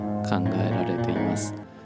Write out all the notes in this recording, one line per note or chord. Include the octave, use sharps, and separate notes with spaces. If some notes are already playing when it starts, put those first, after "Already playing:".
Already playing: G#2
A2
A#2
A#2
A2
G#2